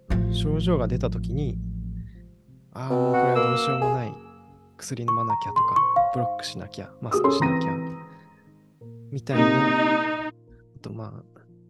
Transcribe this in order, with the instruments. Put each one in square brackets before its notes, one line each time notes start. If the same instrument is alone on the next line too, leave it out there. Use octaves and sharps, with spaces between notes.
[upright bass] A1 F3
[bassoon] B2 [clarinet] C4
[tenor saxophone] F#4
[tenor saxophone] A#3 [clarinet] E6
[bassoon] G#4
[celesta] C#6
A#5
C6
C#6
F5
[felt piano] F#4 G#4 D#6 E6
C#4 G#4 A4 C6
E3 C4 A#5 A#6 D#7
[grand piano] C3 A#3 [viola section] D#4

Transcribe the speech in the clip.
症状が出た時に、ああ、もうこれはどうしようもない。薬飲まなきゃとか、ブロックしなきゃ、マスクしなきゃ、みたいな、あとまあ、